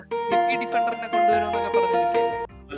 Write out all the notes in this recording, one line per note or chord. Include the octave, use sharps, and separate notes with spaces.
A#4
F4
A#4
F5
F5
F4
G#5
A#4
A#4
F4
A#4